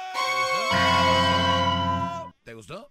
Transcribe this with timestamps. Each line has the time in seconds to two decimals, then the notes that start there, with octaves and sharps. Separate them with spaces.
0.15 C5 C#6
0.71 F#2 C3 F3 B5